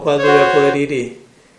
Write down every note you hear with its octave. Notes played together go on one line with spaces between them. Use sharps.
F#4 C5 C#5